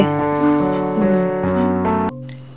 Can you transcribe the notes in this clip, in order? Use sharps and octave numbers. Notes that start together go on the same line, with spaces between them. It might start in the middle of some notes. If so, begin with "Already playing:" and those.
Already playing: D3 D4
D3
F#3
F#3
F#2
A3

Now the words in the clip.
うん。